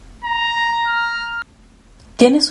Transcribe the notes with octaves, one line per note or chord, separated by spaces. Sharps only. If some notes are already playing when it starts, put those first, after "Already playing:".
A#5
F6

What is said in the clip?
¿Tienes